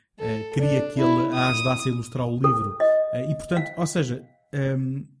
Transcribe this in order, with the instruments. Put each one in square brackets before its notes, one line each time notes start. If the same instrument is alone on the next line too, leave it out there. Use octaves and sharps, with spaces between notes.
[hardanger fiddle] A4
D4
E4
D#6
[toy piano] A4
D#5
F5